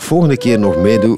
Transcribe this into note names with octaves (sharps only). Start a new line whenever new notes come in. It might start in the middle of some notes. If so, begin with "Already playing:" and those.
B4
B4
C#5
C5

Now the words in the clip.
volgende keer nog meedoe,